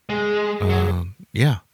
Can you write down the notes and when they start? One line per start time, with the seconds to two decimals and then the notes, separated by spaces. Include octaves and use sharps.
0.10 G#3 G#4
0.70 F#3